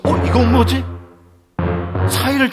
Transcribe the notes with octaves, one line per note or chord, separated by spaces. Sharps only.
F#2
F2
F2
F#2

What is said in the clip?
어 이건 뭐지? 4일